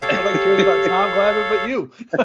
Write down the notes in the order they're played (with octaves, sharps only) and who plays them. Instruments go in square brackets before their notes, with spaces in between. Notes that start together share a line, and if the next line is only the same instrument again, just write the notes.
[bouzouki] G3 G4 [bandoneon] A4 C#5 F5